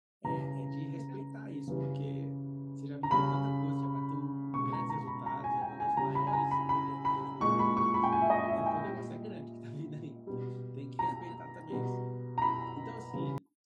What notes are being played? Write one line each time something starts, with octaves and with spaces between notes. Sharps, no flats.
C#3 E3 G3 A#5
C#3 E3 G3
A#5
C#3 G3 B5
B2 G#3 C#6
A#5
A#5
B5
A#5
G#5
G5
G#5
C#3 G3 A#5
B5
G#5
A#5
B5
B5
B5
A#2 G#3 C#6
B5
C#6
B5
G5
G#5
E5
D#5
E5
G#5
G5
A#2 G3
B2 G3
A#5
B2 G3
A#5
B5
C#3 E3 G3